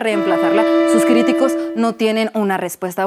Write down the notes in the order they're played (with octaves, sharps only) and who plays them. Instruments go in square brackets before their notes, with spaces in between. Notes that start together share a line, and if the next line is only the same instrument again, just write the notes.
[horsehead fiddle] E4 D5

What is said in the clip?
reemplazarla? Sus críticos no tienen una respuesta.